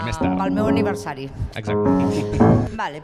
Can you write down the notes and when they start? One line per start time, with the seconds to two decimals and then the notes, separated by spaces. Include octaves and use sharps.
0.21 F#2 F#3
0.45 F#2
0.58 G#2
0.67 F#2
0.76 G#2
1.67 G#2
1.85 F#2
2.04 G#2
2.40 A1 A2
2.49 B2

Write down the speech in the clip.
més tard. Ah, Pel meu aniversari. Exacte. Vale,